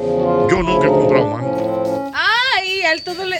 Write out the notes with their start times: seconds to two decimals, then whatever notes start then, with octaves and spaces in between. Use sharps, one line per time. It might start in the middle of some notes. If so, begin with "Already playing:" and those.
Already playing: E2 C#3 F3
0.18 F#4
0.23 F4
0.61 D2 C#3 F3 E4
0.86 D#4
1.11 D4
1.36 A2 F3 C#4
1.61 C4
1.85 C#4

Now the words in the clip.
yo nunca he comprado mango. Ay, a él todo le.